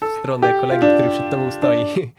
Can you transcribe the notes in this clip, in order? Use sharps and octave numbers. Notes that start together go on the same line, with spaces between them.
A4
G4
F4
D4
D4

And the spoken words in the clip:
stronę kolegi, który przed tobą stoi,